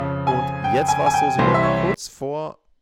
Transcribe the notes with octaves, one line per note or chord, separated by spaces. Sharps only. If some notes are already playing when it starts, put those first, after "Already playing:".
Already playing: F2 C#3 F3
G#5
G5
G#5
G#5
G5
C2 C3 E3 G3 C5
E5
C#5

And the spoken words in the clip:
Und jetzt war es so, sie wollten kurz vor